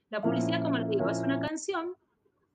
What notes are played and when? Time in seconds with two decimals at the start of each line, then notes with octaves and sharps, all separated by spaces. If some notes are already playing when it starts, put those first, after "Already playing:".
0.23 A#2 F3 A#3 C#4 E4
1.00 A#2 F3 A#3 C#4 E4